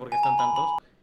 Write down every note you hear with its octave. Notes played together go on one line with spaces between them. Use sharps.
G#5
A#5
B5
B5